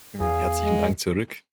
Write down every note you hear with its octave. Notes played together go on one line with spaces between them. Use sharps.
E2 G#4 F5
G#3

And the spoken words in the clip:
Hm, herzlichen Dank zurück.